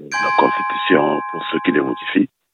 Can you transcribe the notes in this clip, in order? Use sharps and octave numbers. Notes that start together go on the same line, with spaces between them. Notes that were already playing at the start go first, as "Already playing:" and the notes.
G#5 C6 G6 G#6 D7